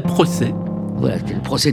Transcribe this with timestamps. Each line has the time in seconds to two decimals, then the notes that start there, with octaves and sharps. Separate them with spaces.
0.05 G#1 F3
0.34 G#2
0.65 G#2
0.95 C2
1.25 C2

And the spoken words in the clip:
procès voilà, c'est le procès